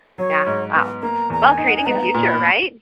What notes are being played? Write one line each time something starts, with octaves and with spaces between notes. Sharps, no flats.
F#3 C#5
G#2
B3
A#3 A#5
E2 A#5
G#5
D#4
F#5
G#5
B3 A#5
A#2
B5